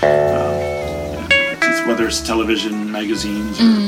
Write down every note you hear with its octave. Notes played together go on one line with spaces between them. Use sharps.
D2
C#5
E4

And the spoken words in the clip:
Um, it's whether it's television, magazines, or